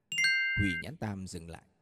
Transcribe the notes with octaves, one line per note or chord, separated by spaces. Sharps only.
F7
C7
G6